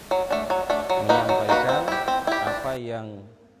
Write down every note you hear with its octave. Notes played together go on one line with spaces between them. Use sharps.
F#3
A3 D4
F#3
A3 D4
F#3
A#3 D#4 F#4 B4
F#3
A#3 D#4 F#4 B4
C4
E4 G4
C4
E4 G4
D4